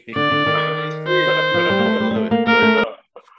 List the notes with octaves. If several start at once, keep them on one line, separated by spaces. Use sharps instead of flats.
D3 D5
D3
D#3
C5
F3
G3
A#3
A3
G3
G3
A3
A#3
A#3 A#4
A3